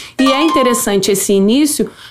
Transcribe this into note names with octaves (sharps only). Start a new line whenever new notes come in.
D#5
D6
C6
G#5
C6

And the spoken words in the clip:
e é interessante esse início